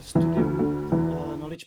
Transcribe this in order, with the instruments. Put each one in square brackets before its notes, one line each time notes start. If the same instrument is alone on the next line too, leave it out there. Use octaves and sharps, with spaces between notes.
[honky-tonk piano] E2 E3
D2 D3
D2 D3
E2 E3